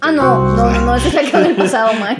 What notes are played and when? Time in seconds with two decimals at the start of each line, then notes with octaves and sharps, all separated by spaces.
0.20 C2 C4 F#4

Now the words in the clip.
Ah, no, digamos, o no, sea, no, no, eso ya quedó en el pasado, mae.